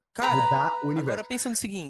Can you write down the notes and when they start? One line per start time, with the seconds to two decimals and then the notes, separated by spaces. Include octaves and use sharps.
0.22 B4 A#5 B5